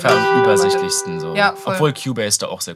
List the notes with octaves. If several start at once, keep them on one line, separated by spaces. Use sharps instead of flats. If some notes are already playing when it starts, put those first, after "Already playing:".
G4 B4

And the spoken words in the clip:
Fall am übersichtlichsten so. Ja. Obwohl Cubase da auch sehr